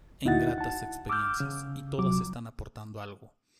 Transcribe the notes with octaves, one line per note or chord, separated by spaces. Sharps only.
D2 D#4 E4 F#4 F#5 A6
F#5 A5
D6 E6 F6 G6
C#3
C#2 C3 F#3 D6